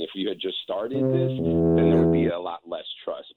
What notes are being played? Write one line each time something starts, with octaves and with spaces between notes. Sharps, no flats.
C3
E2